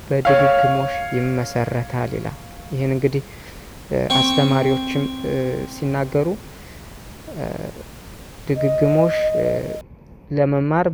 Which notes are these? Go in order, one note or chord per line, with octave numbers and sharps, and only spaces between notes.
C#5 F5
C4 C#6
D#5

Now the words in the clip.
በድግግሞሽ ይመሰረታል ይላል። ይህን እንግዲህ አስተማሪዎችም ሲናገሩ ድግግሞሽ ለመማር